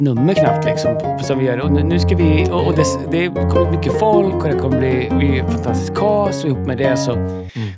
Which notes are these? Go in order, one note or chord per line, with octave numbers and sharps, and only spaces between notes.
D#3
D#5
D#3 F5
D#5
D#3
D#5
C#3 F5
C#5
C#3
F2
F2
F2
F#4
F2
A#4
C#5
C#3 C5
C#3
F2 C#5
C5
D#3
C5
D#3 A#4
F4
F2
F4
F2 F#4
D#4
D#3
C#4
F2 C4
A#3
D#3
A#3
F#2 C4
C#3 A#4
C#3 C#5
F#2
C#3 D#5
F#2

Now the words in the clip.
nummer knappt. Liksom, som vi gör. Och nu, nu ska vi, och, och det, det kommer bli mycket folk och det kommer bli vi fantastisk kas. Och ihop med det så Mm.